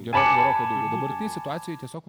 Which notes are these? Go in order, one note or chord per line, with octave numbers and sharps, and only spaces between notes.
G#5 A5 B5 D6 C#7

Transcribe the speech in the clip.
gerokai, gerokai daugiau. Dabartinėje situacijoje tiesiog